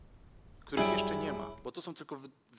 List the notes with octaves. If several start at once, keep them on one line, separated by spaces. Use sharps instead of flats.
F#2 G3 E4 G#4 D7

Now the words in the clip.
których jeszcze nie ma, bo to są tylko